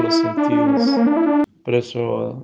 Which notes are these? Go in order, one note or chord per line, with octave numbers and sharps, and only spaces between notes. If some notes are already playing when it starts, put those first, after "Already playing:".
Already playing: E4
D4
D4
C#4
A#3
C#4
A#3
D4
E4
D4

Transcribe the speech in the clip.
los sentidos, presos,